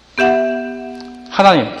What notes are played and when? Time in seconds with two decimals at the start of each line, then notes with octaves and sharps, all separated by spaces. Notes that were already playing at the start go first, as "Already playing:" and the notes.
0.18 B3 G4 E5 F#5